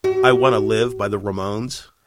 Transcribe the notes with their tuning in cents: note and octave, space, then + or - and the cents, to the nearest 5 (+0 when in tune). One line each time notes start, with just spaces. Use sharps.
F#4 +45